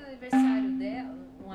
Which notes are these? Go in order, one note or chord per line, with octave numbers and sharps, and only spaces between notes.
C4